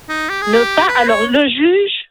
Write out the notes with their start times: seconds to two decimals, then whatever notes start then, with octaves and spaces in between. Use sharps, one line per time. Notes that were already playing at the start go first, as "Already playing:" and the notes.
0.09 D#4
0.29 G4
0.42 G#4
0.53 G4
0.88 B4
1.08 C#5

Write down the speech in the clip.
ne pas. Alors, le juge